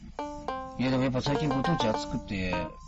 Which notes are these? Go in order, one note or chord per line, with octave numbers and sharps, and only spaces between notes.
D4
C4
A3
A#3
C4
C4
D4
D4
D#4